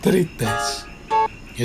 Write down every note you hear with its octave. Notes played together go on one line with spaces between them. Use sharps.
G#4 D5 F5
A4 C#5